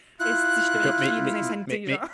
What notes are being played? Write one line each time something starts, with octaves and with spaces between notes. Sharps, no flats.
E4 F4 F#6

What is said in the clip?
et si je mais- crié des insanités, mais- genre?